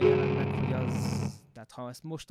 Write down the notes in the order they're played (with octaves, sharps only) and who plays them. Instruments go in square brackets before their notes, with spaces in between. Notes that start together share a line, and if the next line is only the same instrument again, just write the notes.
[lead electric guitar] C#2 G2 [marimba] F#4 G#4